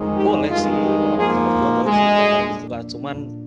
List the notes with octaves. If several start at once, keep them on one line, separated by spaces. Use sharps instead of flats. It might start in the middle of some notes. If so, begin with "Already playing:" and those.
Already playing: G#2 D#3 G#3
G4
G2 D#3 G#3 F4
G4
G#2 F3 A#3 G#4
D2 D3 G#3
G#4